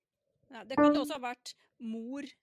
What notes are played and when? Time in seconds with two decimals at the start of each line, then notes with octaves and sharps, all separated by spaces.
0.77 D4